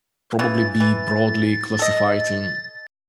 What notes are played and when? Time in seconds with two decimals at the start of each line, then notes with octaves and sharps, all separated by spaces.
0.39 C#3 E3 A6
0.80 E3
1.79 A4 D#5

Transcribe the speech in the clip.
probably be broadly classified in